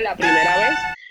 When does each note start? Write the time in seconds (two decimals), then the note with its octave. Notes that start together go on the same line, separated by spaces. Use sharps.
0.21 F#5 A5